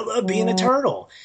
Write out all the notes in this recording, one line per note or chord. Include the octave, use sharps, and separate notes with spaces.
F#3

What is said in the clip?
love being a turtle.